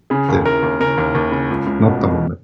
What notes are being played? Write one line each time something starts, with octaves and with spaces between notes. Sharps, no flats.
C#3 G#4
D#2
D#2 A#4
D#2
C#3 A#4
D#2
D#2
C#3
C#2
C#2
B2
B2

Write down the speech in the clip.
てなったもんね。